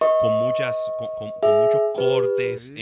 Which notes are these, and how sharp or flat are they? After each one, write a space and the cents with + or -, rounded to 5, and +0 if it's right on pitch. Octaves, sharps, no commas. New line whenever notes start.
B4 -35 D#5 +25 C#6 -20
G#4 +25 E5 +0
G4 +35 B4 +0